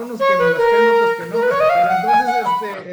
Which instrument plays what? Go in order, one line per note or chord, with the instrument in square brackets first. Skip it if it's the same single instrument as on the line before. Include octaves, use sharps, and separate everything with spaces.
[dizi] C#5
B4
A#4
A#4
B4
C#5
D#5
F5
F#5
G#5
F#5
B5